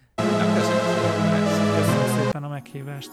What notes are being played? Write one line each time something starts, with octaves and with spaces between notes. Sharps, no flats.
A2 F3 G#3 E5
C5
G#2 E3 G#3 E5
D5
B2 G#3 C5